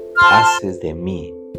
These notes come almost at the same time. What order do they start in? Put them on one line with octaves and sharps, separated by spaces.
F6 C6 A5